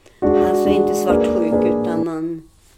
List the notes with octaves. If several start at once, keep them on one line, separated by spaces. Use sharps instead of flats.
G#3 D4 F#4
G#3 D4 F#4
A#3 D4 G#4 B4 D5
A#3 D4 G#4 B4 D5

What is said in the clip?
Alltså inte svartsjuk utan man